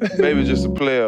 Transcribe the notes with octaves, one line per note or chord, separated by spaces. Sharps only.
F#3
C#2
F#3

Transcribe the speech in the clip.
And baby, just a player.